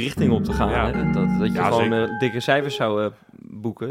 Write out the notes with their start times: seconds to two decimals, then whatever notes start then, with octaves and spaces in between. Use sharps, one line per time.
0.17 F#2 D#3 G3 A3 A#3
0.47 C2 G#4 A5 F#6
0.94 D#3 F#3 A#3 G#5 F6 C7
1.56 A4
1.80 G#5 G6
2.62 G#4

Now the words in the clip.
richting op te gaan. Ja. Hè? Dat, dat je Ja, gewoon eh, dikke cijfers zou eh, boeken.